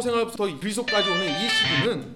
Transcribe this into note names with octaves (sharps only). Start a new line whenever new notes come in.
D5
G5
A4
C3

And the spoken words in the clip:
생활부터 그리스도까지 오는 이 시기는